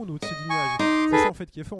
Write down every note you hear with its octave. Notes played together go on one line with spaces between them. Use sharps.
D#5
G#5 C#6
D#4 C6 D6
G#4 A4 B4